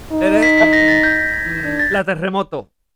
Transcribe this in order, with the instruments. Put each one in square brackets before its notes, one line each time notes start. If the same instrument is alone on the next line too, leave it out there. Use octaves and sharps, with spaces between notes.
[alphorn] D#4
[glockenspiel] B6
B6
A#6
A6
G6
G#6
[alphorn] D4 [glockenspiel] G#6
[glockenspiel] A6